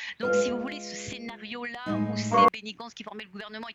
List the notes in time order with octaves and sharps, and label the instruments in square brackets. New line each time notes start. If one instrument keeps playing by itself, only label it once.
[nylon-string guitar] G#3 F4 [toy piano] B4
[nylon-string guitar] A2 G#3 D#4
[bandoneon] G2 A#3 [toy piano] A#5 C#6